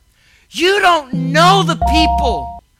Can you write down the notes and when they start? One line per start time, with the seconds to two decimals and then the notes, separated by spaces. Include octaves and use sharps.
1.13 E3
1.82 C2 F5 A#5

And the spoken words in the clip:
You don't know the people